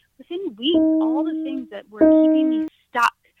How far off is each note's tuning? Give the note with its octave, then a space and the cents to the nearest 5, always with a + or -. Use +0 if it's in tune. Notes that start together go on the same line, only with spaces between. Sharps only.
D#4 +30
D#4 +15